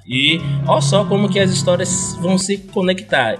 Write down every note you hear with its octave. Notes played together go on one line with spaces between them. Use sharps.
C#3
F3 G#3 C#4
C#3
F3 G#3 C#4
C#3
F#3 A3 C4
C#3
F#3 A3 C4
A2
F#3 B3
A2
F#3 B3
A2
E3 G#3 C4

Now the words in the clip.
E olha só como que as histórias vão se conectar.